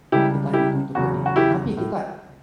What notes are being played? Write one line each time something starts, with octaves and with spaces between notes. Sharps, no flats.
C#2 C#3 G3 E4 G4
E4 G4
E2 C#3 F#3 F#4
F#4
E4 G4
A2